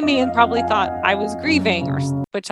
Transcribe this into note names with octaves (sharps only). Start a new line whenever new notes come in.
F2 D#5
F5
F2 D#5 F#5
F5 G#5
F2 D#5 F#5
F2
F#2
C#3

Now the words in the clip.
me and probably thought i was grieving or which